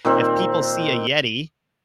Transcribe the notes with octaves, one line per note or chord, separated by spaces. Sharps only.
A#2 D#3 C4